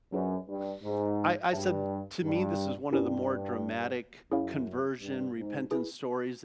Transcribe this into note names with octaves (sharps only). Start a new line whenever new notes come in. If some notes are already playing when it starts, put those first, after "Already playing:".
F#2 D4 F4 G#4 B4 D5
G2
G#2
G2 G#4 C#5 E5 A5
G2
G2 C#4 E4 G4 A#4
F#2 C#4 E4 G#4 C#5 F5
G2
G#2
E4 G#4 B4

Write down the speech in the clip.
I, I said, to me, this is one of the more dramatic conversion, repentance stories